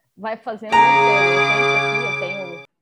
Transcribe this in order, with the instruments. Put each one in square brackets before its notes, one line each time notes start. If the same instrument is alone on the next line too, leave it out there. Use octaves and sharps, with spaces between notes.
[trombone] C#3 [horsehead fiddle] G#4 [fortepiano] A#5 [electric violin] D6